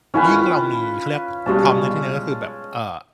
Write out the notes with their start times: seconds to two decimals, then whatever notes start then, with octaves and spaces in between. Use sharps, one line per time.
0.14 D#3 C#4 E4 F4 B4 G#5
1.46 B1 G3 G#3 C#4 A5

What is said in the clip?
ยิ่งเรามีเขาเรียกพร้อมในที่นี้ก็คือแบบเอ่อ